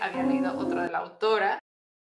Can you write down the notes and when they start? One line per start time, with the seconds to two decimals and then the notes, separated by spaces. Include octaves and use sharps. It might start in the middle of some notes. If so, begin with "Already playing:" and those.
0.14 C4
0.23 C#4
0.48 C4
0.56 D#4
0.64 F4